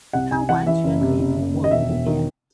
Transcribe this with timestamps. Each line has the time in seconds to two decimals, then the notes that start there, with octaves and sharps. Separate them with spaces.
0.13 C2 F#5
0.31 C2 G#5
0.49 E3 F#5
0.66 E3 E5
0.84 F#1
1.01 C3
1.19 F#1
1.36 F#1
1.54 D#3
1.64 D#5
1.71 E1 E5
1.89 E1
2.06 D#3